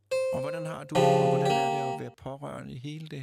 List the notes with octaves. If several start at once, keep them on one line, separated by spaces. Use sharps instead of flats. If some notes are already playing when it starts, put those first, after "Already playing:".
C5
C#3 F3 D4 G4
A#3 G4